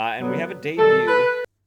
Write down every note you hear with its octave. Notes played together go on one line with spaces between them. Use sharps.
G2 D3 F#3 B3
F#2 D#3 G3 A4
B4